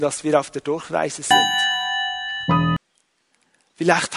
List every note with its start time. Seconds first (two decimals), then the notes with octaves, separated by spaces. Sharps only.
1.31 F#5 G5 B5 A6 F#7
2.48 E1 B5 D#6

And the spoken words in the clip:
dass wir auf der Durchreise sind. Vielleicht